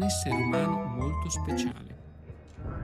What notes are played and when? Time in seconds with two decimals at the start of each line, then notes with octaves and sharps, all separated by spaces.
0.01 F2 D#5 F#5
0.30 A#2 E4 G4 G#5 B5 C#7
0.53 G3 B4 E5 A5 D6
0.99 D#2 C6
1.34 E2 D#3 A5
1.49 B3 C4 F4 G#5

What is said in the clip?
essere umano molto speciale.